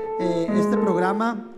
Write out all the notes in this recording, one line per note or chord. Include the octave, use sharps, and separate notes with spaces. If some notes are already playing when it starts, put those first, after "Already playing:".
Already playing: A4
E4
G#3
A4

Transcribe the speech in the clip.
eh, este programa.